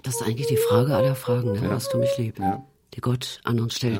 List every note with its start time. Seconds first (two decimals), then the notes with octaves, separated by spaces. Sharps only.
0.12 A#4
0.41 A#4
0.51 A4
0.61 A#4
0.70 B4
0.90 C#5
0.99 C5
1.26 B4
1.45 B4
1.65 C5
1.84 C#5
1.91 C5
1.99 C#5
2.41 G5